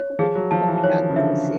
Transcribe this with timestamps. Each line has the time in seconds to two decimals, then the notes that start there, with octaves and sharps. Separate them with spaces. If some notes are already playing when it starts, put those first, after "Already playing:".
Already playing: C#5
0.19 F3 G#4
0.35 F#3
0.51 F3 A5
0.68 E3
0.84 D#3 C#5
1.10 C#3
1.16 D3 E5